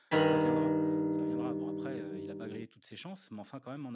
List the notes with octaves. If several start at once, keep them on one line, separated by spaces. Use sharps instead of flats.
G2 D#3 G#5 B5